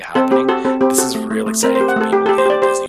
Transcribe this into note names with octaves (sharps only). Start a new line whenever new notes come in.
C4 A4
C4 G4
F#4 A4
C4 A4
C4 G4
F#4 A4
A3
A3
A3
C4 A#4
C5
G4
F#5
A3 A4
G4
G4 A4
C5
G4 D5
G4 C5